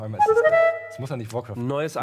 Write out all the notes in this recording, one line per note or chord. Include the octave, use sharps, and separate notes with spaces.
G#5
A4
A#4
D#5
E5